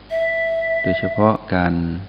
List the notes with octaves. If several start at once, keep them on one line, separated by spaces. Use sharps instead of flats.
E5